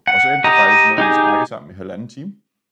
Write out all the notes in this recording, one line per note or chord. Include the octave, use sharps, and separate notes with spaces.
F#5
G4 D#5 A#5
D#4 G4 G#4